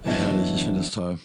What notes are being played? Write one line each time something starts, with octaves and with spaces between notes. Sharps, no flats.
E3 F#3 B3 D4 E4 D#5